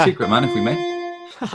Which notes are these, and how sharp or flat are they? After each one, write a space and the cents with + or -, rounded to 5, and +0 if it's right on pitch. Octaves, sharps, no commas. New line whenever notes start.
F4 +0 F5 +0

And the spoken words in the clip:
the secret, man, if we may.